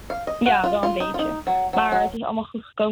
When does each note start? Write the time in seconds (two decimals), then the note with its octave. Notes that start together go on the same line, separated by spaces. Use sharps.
0.10 F5
0.27 D#5
0.46 F#4
0.64 F4
0.83 F4
1.00 D#4
1.14 F4
1.19 D#4
1.47 F#3
1.73 F#3
1.92 F#3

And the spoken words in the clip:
Ja, wel een beetje. Maar het is allemaal goed gekomen.